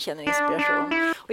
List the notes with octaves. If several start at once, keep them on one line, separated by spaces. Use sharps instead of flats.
D4
D4
E4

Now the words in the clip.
känner inspiration. Och